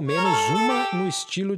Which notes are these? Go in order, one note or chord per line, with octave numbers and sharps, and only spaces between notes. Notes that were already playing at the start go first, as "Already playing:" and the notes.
C#5
A#4
A4
A4
G4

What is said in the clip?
menos uma no estilo